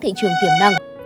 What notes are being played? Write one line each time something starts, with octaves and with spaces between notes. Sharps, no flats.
F#5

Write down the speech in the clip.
thị trường tiềm năng.